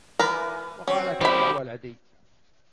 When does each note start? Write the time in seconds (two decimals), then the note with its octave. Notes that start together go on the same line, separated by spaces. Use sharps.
0.19 E3 A#4 B4
0.87 C4 C#4 F#4 C#5
1.21 C#3 G3 C4 E4 G4 B5